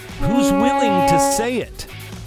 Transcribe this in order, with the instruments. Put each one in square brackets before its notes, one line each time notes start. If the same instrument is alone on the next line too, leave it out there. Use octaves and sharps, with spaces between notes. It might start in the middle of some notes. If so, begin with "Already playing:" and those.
[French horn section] C#4